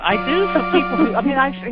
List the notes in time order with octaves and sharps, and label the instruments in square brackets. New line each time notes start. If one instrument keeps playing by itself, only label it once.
[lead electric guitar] F#3 [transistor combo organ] F4 D5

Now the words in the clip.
I do for people who, I mean, I